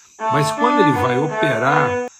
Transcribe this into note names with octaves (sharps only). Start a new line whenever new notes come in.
A3
D4
B3
A3
B3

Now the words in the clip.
mas quando ele vai operar